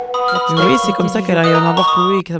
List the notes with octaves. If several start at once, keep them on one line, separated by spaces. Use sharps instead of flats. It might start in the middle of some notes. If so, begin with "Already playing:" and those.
Already playing: B4 F#5
B5 D#6
F6
B5 D#6
A#4 C#5 F5 C#6 F6
A#4 D#5 F#5 D#6 F#6
A#5
A#5
A#5 C#6
B5 D#6